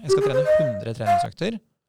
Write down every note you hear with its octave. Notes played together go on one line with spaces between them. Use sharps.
G4
G#4
C5
D#5
F5